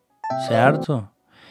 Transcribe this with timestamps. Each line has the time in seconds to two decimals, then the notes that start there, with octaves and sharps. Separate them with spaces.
0.24 A5
0.30 C3 E5 G5
0.48 D5
0.53 C5 E5
0.64 E3 A3 C4 F#4